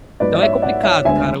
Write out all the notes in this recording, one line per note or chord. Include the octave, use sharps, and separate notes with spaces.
G#2 F#3 B3 B4 D5
D5
C#5 E5
D5 F#5
C#5 E5
D2 D3 G#3 B3 E5 G#5